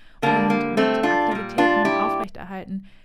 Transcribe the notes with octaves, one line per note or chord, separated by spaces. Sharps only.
D3 G3 A#3 D4
A#3
A3 C4
D4 F4
A#2 G3
D4 F4
E4 G4